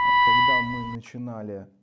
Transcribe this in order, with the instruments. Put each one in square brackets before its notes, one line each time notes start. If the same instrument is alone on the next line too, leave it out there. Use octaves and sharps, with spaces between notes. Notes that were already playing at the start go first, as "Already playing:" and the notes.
Already playing: [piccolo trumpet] B5